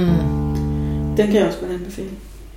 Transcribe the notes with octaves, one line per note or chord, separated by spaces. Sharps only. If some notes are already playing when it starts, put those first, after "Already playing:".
D2